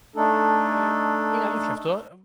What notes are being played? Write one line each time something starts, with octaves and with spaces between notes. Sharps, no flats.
A3 D4 D#4 A4